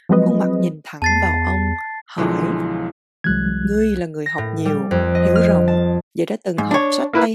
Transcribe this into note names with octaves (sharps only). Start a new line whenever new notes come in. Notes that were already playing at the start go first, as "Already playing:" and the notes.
F3 F#3 G#3 C4 B4 D#5
E2 A5 A6 C7
B1 D3 E3 F3 G#3
C2 E3 F#3 G#3 F#6 G#6
A#6
A2
G3
F2
D#5
F6
A5
G#2
D4 C#5
A#3 E4 B4